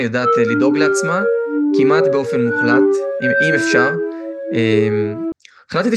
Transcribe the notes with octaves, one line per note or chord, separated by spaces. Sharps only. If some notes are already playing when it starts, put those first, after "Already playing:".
A#4 E6
D4 F6
G4 F6
C#5
A#4
D4
G4
C#5
A#4
D4 F#6
G4
C#5
C#5 G6
E4
G#4
E4
C#5
E4
G#4
E4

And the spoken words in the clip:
יודעת אה, לדאוג לעצמה, כמעט באופן מוחלט, אם, אם אפשר. החלטתי